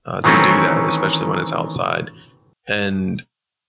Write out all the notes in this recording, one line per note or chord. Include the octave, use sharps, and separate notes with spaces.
D#3 E3 F#3 A3 C4 C#4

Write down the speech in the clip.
uh, to do that, especially when it's outside. And